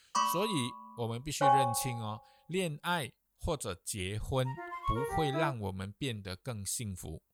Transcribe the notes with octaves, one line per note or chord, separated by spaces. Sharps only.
A3 B5 C#6 D6
C5 C#5 G5 G#5 C6 C#6
A#5
F4
C6
C#6
A#4
G4
E4